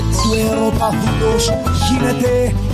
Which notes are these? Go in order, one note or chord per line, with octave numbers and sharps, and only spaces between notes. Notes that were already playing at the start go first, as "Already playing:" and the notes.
C6
E7
C#4
G#5
A2
D2
A#4
E5
E6
G#5
C#3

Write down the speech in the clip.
Του έρωτα δούλος γίνεται